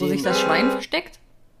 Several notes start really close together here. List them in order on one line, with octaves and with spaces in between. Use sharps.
B4 C4 G3 G#4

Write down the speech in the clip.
wo Den- sich das Schwein versteckt?